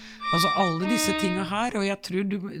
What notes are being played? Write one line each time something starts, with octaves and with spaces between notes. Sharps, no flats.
D6 A#6
D#4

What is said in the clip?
Altså alle disse tinga her, og jeg tror du